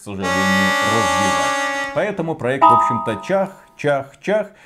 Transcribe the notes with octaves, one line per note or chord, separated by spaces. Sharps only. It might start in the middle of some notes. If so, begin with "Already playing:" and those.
C#4 D4
E5 G#5 A#5 B5 D#6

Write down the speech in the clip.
сожалению, развивать. Поэтому проект, в общем-то, чах, чах-чах,